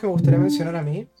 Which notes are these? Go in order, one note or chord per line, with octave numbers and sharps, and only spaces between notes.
E3
C#3
D4